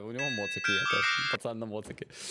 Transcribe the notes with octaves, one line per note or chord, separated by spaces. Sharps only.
G#6 B6 E7
F6 G6 G#6 B6 D7 E7
D6 D#6 C#7
D6 F6 F#6 A#6 C7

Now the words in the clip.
У нього моцики є теж, пацан на моцики.